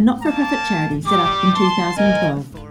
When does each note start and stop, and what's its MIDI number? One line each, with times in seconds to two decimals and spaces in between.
0.21 0.92 58
0.21 0.92 81
1.06 1.51 55
1.06 1.51 67
1.06 1.67 86
1.55 1.94 81
1.55 1.94 84
1.97 2.28 70
1.97 2.28 75
1.97 2.28 80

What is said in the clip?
not for profit charity set up in 2012